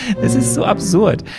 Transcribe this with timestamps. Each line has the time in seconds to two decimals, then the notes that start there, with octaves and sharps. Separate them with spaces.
0.14 C2 A#2 F#3 C5
0.62 F2 C#3 E3 G3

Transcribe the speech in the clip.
das ist so absurd.